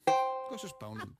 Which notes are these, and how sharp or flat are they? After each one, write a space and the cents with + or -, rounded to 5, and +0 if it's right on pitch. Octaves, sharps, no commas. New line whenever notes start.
C5 +0 G5 +0